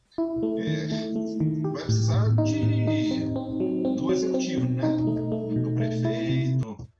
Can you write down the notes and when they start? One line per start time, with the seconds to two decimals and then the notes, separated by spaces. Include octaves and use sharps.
0.18 E4
0.43 A3
0.67 D#3
0.92 A3
1.16 A3
1.40 D#3
1.64 G4
1.89 A2
2.14 A2
2.38 D#4
2.63 A2
2.87 D#4
3.11 C4
3.36 C4
3.60 F#3
3.85 C4
4.09 F#3
4.34 C4
4.58 B2
4.83 D#4
5.07 A3
5.32 A3
5.56 B2
5.80 A3
6.05 E4
6.29 C3